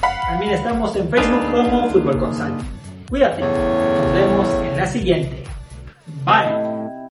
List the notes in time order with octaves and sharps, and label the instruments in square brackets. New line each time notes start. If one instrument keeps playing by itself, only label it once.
[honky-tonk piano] F5 F#5 B5 B6
[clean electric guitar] A#3 D4 D#4 F4 G#4 B4
[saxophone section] E2 A2 C#3 C#5
[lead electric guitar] C4 A#4 [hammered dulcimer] D#5
[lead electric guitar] A2 [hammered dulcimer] C3 E4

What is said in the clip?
También estamos en Facebook como Fútbol Consulting. Cuídate. Nos vemos en la siguiente. Bye.